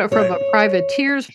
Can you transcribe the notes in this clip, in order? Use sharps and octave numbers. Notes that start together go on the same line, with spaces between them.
C#5